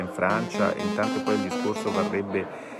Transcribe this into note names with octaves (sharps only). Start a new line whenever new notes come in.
F3
G#3
G#3
C4
C4
B3
A3
A3
G#3